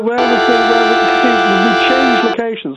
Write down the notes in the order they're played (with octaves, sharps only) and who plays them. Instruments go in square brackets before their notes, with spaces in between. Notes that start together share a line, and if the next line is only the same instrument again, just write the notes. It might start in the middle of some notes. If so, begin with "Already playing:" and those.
[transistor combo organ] E4 F4 G4 A4 F#5 D6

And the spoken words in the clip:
where was the where? Cause see, we changed locations